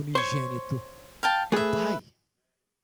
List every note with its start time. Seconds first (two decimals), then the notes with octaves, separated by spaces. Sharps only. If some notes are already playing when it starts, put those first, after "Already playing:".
0.15 C5 C#5 C#6
1.23 F5 G5 A5
1.52 A3 G#4 B4 E5